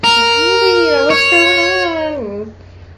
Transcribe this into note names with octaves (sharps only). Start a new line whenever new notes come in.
A#4
C#5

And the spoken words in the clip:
She's like, Haley, you know what's going on?